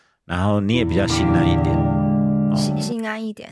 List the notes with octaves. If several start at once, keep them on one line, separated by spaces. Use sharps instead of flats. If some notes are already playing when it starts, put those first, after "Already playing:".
E2 A#2 E4
D3 A#3 G4
G#3
F#3 A3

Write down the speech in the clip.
然后你也比较心安一点。哦，心心安一点。